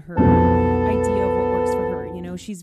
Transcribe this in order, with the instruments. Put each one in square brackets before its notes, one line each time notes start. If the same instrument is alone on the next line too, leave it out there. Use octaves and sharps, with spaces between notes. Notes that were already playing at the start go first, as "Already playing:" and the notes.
[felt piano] B1 F2 B2 [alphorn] B3 [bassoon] A4